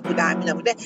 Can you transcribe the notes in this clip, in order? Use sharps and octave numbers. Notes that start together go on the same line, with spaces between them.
F3 F#3 A#3 C#4 E4 F#4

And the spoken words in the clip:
بوده همینا بوده.